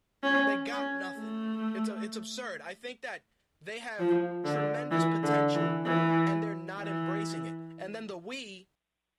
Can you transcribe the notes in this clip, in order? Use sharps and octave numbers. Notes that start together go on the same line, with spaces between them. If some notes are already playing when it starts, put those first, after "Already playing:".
C#4
C#4
A3
F3
D3
E3
D3
E3
E3
E3